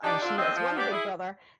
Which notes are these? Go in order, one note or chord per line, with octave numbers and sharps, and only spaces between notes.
D4 D#4 G4 D5
D3 C4 D4 F4
D#2 D3 C4 D#5
F3
F#3 B3 D4 G4 D5
E4 G#4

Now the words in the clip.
And she has one big brother,